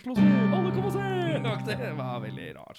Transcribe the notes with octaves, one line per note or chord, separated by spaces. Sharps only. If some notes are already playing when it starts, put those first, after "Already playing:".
C3 G3 A3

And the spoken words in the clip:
slåss de! Alle kom og se! Det var veldig rart.